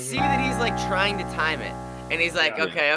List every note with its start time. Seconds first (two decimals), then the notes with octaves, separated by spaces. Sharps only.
0.17 B1 G5 G#5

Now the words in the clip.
see that he's like trying to time it, and he's like, yeah, "Okay, yeah.